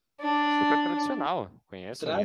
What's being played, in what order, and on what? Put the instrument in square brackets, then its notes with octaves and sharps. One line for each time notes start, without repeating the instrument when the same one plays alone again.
[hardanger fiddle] D4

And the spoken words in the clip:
Super tradicional, conheço Tradi...